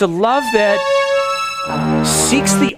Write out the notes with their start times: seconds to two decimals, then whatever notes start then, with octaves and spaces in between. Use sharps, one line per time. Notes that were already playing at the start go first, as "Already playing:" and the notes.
0.25 A5
0.64 C#5
1.09 E6
1.64 D#2
2.27 G3